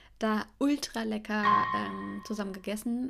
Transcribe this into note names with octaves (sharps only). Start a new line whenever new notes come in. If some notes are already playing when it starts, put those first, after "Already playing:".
C6 C#6 A#6